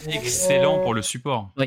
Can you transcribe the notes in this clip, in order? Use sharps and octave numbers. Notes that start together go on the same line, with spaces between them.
D#3
A3
B2
F2
F#3